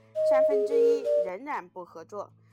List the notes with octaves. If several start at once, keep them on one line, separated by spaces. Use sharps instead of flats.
D#5
G#4
A#4
D5